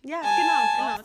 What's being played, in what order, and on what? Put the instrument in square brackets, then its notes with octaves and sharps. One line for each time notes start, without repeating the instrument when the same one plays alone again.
[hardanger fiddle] G#5 A5